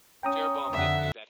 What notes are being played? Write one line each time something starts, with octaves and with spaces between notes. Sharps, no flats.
C#4 G5 A#5 D#6
F2 D3 E5 F#5